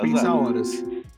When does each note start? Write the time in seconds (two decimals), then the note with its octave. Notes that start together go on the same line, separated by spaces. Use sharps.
0.01 A#3
0.12 B3
0.22 F#4
0.33 F4
0.43 C4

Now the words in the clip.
compensar horas.